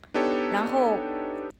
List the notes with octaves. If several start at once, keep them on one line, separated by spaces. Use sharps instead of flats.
B3 D4 D#4 G4 A4 C#5